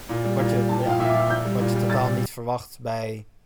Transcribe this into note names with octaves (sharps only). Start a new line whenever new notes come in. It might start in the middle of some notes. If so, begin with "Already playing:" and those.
A#2
G3
A#2
G3
A#2 A5
G5
F3 F5
A#2 E5
D6
F3
E6
A#2 G6
G3
A#2
G3
A#2 A6
G3